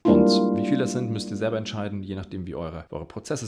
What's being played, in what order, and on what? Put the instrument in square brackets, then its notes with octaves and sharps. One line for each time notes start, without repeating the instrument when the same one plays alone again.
[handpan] G3 G#3 A#3 D4 E4 F4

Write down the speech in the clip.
Und wie viele das sind, müsst ihr selber entscheiden, je nachdem, wie eure, eure Prozesse